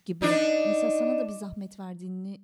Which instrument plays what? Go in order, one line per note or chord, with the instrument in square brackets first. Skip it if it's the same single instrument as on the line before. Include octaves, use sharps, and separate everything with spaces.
[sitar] D4 D#4